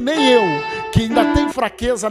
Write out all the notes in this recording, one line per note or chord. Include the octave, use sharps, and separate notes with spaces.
A4
D4 E4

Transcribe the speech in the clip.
nem eu, que ainda tem fraqueza